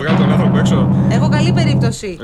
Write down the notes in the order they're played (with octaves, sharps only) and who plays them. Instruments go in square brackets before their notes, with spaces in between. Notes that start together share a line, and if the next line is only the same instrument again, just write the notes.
[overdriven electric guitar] C2 F#2